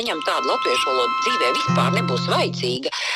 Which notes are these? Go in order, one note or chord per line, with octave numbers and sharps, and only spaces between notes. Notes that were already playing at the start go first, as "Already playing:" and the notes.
C6 E6
A6
C3 F3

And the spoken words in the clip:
Viņam tāda latviešu valoda dzīvē vispār nebūs vajadzīga.